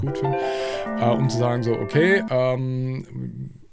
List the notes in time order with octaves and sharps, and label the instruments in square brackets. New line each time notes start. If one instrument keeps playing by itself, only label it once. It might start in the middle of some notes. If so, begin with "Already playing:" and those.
[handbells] E4 [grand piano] G4 B4
[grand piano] F5 A5
[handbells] C5
[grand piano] E5 G5
[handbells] G4 [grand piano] C5 E5
[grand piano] D5 F5
[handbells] A3
[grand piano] E5 G5
[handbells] E4 [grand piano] G5
[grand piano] A5
E5 G5
[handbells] C5
G4
A3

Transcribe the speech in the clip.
gut finde, äh, um zu sagen, so, okay, ähm,